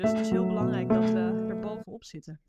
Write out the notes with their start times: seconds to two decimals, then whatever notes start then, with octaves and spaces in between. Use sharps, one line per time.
0.03 A3 E5
0.32 F#3
0.60 B2
0.90 A3